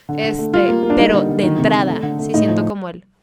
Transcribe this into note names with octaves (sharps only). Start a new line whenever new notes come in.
D3
D3
A3
G3 F4
A#3
A#3
D4
G3 D#4
D3
D3
D#3
C3
D#3
A3
D3
A3
A2 D#4
F3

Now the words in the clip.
Este, pero de entrada sí siento como el,